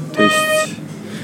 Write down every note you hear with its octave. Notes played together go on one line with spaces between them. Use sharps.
D#5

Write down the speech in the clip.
То есть